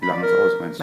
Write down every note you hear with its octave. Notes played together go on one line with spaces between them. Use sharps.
B5
D5
A#4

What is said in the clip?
Wie lange uns aus, meinst du?